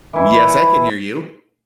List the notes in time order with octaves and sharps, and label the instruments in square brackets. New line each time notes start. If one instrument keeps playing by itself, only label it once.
[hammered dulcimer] E3 E4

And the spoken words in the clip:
Yes, I can hear you.